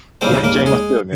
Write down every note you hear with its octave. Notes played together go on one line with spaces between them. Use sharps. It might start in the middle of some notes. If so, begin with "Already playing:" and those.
D#2 C#3 G3 A#3 C4 C5
A#3 A#4
G#3 G#4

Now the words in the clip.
思っちゃいますよいね。